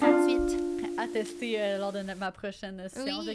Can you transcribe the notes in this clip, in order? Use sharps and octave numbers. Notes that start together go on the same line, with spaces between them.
D4 F4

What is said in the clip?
gratuite. À tester euh, lors de ma prochaine séance Oui.